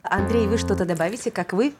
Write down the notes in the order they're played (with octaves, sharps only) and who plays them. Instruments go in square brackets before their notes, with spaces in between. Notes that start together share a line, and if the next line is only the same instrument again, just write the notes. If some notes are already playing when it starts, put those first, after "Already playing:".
[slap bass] F2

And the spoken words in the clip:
Андрей, вы что-то добавите, как вы?